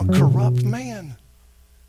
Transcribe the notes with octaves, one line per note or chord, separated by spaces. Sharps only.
F#2
F#3
C#3
A#2
B2